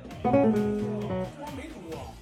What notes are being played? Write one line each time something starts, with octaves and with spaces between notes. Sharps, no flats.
B2 B3
C#4
A3
G#3
B2
F#3